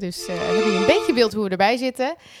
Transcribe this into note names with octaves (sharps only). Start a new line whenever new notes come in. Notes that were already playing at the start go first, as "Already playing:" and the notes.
F4 A4 A5 D6 D#6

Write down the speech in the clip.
Dus hebben jullie een beetje beeld hoe we erbij zitten.